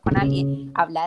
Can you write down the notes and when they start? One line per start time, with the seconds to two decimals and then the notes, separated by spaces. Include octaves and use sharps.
0.06 A2
0.11 C#3
0.16 B2
0.22 C#3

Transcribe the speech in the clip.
con alguien, habla